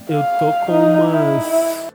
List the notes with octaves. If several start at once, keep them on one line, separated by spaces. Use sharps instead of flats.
F5
D#4
E4